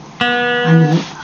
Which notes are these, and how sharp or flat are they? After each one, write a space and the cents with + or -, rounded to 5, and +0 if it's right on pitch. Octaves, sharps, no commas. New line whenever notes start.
B3 -30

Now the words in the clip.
何